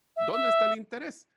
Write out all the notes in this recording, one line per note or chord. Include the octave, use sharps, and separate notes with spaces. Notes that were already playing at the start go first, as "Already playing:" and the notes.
E5
E5